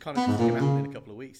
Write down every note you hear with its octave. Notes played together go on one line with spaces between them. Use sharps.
B3
G#2
A#2
A#2
C#3